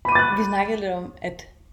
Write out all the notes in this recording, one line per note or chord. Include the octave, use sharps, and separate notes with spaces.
B5 D6 F#6 A6 D#7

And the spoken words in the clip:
vi snakkede lidt om, at